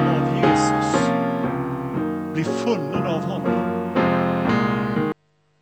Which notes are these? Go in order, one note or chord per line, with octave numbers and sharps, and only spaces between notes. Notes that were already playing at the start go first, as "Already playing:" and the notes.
Already playing: C#2 C#3 F3 A#3 D#4
D#2 C#3 G#3 D#4 G#4
C3 F3 A#3 C#4 F4
C#2 C3 F3
F#2 D#3 A#3 D#4
A#2 F#3 C#4 G#4
F#1 F#2 C#3 F3 G#3
F#2 F3 A#3 C#4
F2 C3 F3 G#3 C4
C2 A#2 G#3
D#3 G#3